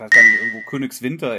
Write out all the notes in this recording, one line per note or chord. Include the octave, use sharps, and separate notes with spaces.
A#6 B6